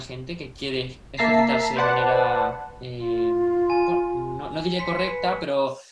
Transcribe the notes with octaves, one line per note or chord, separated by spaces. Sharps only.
A#3 E5 A5 A#5 B6 C7
B4 C5 D5 F#5 A5
F4
G#5
C6 B6 C#7
B4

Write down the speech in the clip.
gente que quiere ejercitarse de manera, eh, no, no, diré correcta, pero,